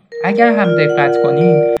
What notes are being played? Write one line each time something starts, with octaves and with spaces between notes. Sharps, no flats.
A#4
D5
F4
F#5
A#4
D5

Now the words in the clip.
اگر هم دقت کنین